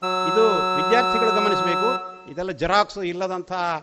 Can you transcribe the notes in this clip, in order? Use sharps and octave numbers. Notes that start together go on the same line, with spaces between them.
F#3 E6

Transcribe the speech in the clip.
ಇದು ವಿದ್ಯಾರ್ಥಿಗಳು ಗಮನಿಸಬೇಕು. ಇದೆಲ್ಲ ಜೆರಾಕ್ಸ್ ಇಲ್ಲದಂಥ